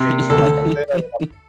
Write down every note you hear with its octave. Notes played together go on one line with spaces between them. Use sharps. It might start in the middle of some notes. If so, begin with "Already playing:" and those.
Already playing: C3
D2 A4